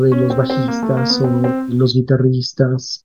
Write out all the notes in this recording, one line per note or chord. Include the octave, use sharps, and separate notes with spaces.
C#4
C4
C4
A#3
A3
A#3
B3
C4
C4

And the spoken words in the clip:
de los bajistas o los guitarristas.